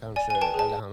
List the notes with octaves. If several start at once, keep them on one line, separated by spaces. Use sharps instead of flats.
D5 G#5
B4 G#5
G5 A5
G#4
A5